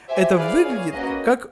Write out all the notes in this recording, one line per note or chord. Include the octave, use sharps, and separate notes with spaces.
G4 C5 E5 G#5
E4 G#4 B4 D5 F5
G#4 C#5 F5
A#3 C#4 F#4 B4 D#5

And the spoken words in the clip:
это выглядит как